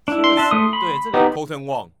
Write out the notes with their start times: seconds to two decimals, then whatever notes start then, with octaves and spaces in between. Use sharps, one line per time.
0.08 D4 E4
0.24 C6
0.37 D4 E5 A5
0.51 A3 D#6
0.73 B5
1.14 B3 D#4 G4